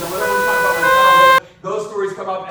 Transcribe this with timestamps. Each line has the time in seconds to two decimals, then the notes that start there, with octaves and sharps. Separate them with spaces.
0.21 B4
0.73 B4
0.84 C5